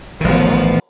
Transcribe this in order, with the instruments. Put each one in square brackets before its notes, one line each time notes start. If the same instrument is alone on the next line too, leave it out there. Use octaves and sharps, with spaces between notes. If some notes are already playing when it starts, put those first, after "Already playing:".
[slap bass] A1 D#3 [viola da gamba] F3 B3